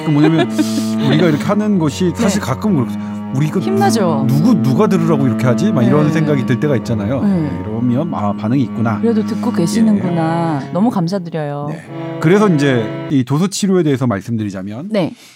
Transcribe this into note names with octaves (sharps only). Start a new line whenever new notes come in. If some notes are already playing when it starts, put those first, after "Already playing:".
Already playing: D#3
A2
G#2
F#2
G#2
A2
A2
A2
G#2
F#2
F#2
G#2
G#2
C#3
C#3 E3
C#3 E3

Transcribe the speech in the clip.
그 뭐냐면 우리가 이렇게 하는 것이 사실 네. 가끔 그렇고 우리 이거 힘나죠. 누, 구 누가 들으라고 이렇게 하지? 막 이런 네. 생각이 들 때가 있잖아요. 네. 네, 이러면 아 반응이 있구나. 그래도 듣고 계시는구나. 너무 감사드려요. 네. 그래서 이제 이 도수 치료에 대해서 말씀드리자면 네.